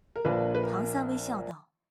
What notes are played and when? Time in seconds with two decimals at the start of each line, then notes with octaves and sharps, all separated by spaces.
0.16 A#4
0.25 A#1 A#2 F3 A#3 D4 B4
0.55 B4
0.63 A#4